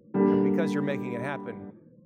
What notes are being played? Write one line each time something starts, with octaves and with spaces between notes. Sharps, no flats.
D3 G3 A#3